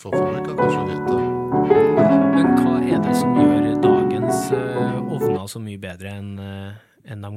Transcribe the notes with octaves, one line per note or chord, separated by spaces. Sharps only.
D2 D3 F#3 C#5
D2 D3 F#3 B4
E2 B2 F#3
D2 D3 F#3
G#4
A4
G#2 E3 E4
C#4
C#4
C#4
E2 B2 F#3
G#2 E3
B3
B3
D2 D3 F#3 D4
C#2 B2 F#3 F#4
E4
D2 C#3 F#3 F#4
G#4
C#2 B2 F#3 B4
D3 F#3 A4